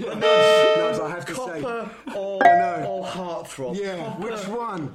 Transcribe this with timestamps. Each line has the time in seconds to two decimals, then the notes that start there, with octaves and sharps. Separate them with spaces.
0.22 A4 D#5
2.41 D5 F5